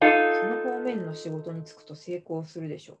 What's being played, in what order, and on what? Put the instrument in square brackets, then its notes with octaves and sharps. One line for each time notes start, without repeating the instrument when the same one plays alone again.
[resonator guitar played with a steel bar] D#4 F4 A4